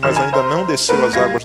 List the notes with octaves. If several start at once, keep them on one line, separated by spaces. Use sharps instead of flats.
F#2 D#3 F6 E7
G#5 A#5
C5 E5 A#5 C6
A3 B3 A#4 B4
F#1 G3 F4 G#6 A#6